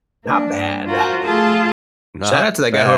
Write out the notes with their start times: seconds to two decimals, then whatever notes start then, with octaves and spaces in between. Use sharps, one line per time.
0.25 A#3 D4
0.53 G2
0.86 F4 F#4 A#4 C5
1.23 A3 F4 G#4 A4 A5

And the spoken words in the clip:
Not bad. Not Shout out to that guy bad.